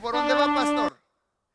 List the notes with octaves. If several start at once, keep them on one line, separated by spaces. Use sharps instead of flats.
D4
D4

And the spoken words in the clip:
¿Por dónde va, pastor?